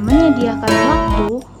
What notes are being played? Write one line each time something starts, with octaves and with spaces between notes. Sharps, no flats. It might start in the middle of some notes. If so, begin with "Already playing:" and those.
C#3 G#4 E5 F5
D2 G#2 A3 E4 C#5 A#5
D#3 G#3